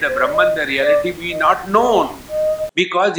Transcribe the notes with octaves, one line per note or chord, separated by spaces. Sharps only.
C5
C#5
D5
D#5
D5
D#5
D#5
D#5